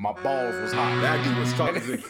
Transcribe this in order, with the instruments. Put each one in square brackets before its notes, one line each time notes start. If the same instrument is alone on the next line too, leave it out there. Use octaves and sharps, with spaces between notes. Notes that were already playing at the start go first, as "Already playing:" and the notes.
[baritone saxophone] F#3
[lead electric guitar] B2